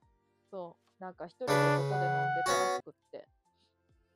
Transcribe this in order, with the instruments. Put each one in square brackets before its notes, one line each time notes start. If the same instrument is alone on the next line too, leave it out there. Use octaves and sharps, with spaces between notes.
[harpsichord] C#3 B4 [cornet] D4
[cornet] F#5
[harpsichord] B3 C#4 F#4